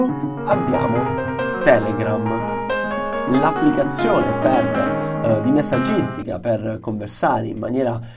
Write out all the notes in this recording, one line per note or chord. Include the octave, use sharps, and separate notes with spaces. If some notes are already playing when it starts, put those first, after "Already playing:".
Already playing: F#4
C#3
C#3
A#3
C3 G#4
C3
A#4
C3
C3 G#4
C3 A#4
C5
C3 A#4
A#3 C5
F#3
C5
A#3
A#2
A#3
A#2
A#2 A#4
G#3
A#4
G#3
G#3 C5
G#3
C#5
G#3
A#3 C#5
C#3
G#4
C#3
A#3 F#4
C#3
C#3
G#3 F4
G#3
C#4
A#2
G#3 D#4
C#4
A#2
C#4
G#3 C4
D#3 C#4
D#3
G#3
G#3
G#3
G#3
C3 C4
G#3
C3